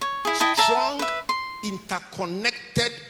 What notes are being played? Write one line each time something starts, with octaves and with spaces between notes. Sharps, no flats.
C#5
E4 G#4
E4 D#5 G5 A5
E5 A5 A#5
B4 E5
C6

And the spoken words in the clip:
strong, interconnected,